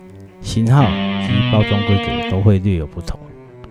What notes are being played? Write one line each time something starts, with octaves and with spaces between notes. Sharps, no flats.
G2
B2
A#3